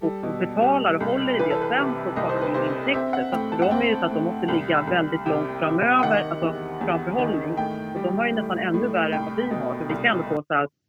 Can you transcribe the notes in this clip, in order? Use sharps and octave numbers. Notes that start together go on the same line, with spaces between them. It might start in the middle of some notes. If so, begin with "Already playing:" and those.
Already playing: G3 A4
B2
G3
C2
E3 B4
A4
B4
C3
C2 D#5
C5
B4
C3 C5
C4 E5
F#5
A2 G5
A5
F#5
C4 G5
A2
C2
C2
C3 G5
C3
G5
D#3 F#5
E2
E2
D#3
A2 G5
G3
A2
A2
C2 G5
B2
C2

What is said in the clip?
och betalar och håller i det. Sen så tar de in intäkter. Så för dem är det så att de måste ligga väldigt långt framöver, alltså framförhållning. Mm. Så de har ju nästan ännu värre än vad vi har. För vi kan ändå få så här att